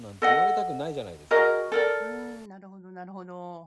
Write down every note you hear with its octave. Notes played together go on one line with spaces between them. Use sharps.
A4 D#5 F#5
F#4 G#4 A#4 D#5
A4 A#4 D5